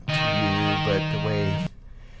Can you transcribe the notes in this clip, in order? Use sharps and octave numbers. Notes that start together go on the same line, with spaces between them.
D#3 D#5